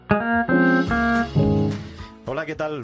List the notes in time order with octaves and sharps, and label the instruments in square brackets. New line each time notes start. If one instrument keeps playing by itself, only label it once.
[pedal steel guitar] G#3
A#3
[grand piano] F3 G#3 C#4 F4 [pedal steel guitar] C4
[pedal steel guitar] A#3
[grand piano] G#2 D#3 G#3 C#4